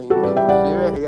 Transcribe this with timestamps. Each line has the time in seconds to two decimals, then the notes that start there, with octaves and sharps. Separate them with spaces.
0.09 C#3 E3 G3 F#4 A4
0.23 B4 D5
0.36 E5 G5
0.49 D5 F#5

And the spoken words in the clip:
in- inclusive ella